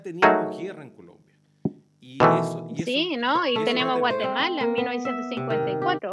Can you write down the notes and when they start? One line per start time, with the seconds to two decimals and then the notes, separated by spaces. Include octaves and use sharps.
0.22 F#3 A3 D#4 F#4 G#4 A#4
2.20 B2 D#3 E3 A3
3.35 C#5
3.56 A3
3.80 C#5
4.10 C5
4.24 C4
4.61 A#3
4.78 B3
5.05 E5
5.37 C3
5.50 D#3
5.82 G4